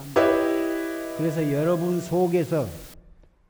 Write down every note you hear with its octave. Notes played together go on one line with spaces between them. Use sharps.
E4 G4 B4 C#5 D#5 E5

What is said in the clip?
합니다. 그래서 여러분 속에서